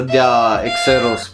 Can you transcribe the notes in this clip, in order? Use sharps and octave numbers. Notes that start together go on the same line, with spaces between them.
E5
F5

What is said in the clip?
dea Xeros